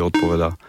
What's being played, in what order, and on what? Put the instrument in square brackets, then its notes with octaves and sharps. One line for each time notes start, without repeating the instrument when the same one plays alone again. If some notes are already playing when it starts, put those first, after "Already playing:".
[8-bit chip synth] D#4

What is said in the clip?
že odpovedá.